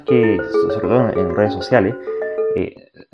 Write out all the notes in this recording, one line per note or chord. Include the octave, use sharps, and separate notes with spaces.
A4
E4
C5
G#4
C#5
F#4
C#5
G#4
F#4
C#4
C5
F#4
C5
A4
D#5
A4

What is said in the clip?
que, sobre todo en, redes sociales, eh,